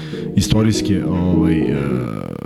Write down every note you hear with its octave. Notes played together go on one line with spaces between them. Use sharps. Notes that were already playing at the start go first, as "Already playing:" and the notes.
Already playing: D#2
D3 F#3 A#3 F4
G#2
F#3 B3 D#4 F#4
D#2
D#3 G#3 D#4 G#4
B2
F#3